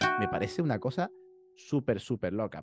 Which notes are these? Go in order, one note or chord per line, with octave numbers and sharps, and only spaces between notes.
F#4 G5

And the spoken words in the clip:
me parece una cosa súper, súper loca.